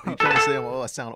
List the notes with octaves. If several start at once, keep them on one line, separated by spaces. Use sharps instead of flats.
A4
B4
A5
A4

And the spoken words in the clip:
Are you trying to say I'm, oh, I sound